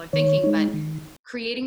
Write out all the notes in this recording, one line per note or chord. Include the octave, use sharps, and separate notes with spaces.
D#3 C#5
G#3 D#4
D#3